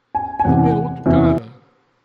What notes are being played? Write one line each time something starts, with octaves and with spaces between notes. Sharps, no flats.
G#5
G#5
E2 C3 E3 F#5
E2 C3 E3 E5